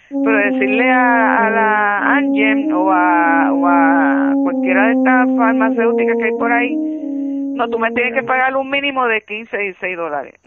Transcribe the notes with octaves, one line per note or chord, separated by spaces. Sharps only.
C#4
C4
G#3
C#4
D#4
C#4
C4
A#3
C#4
D#4
C#4
A#3